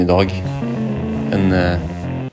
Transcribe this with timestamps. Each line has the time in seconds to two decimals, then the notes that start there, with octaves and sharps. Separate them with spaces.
0.09 F#2
0.27 F#2
0.45 C#3
0.62 C3 A#3
0.76 C3 A3
0.89 G#3
0.97 E2
1.03 A3
1.16 C#3
1.33 C#3
1.50 D#2
1.68 F2
1.85 F2
2.03 C3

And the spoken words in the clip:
i dag enn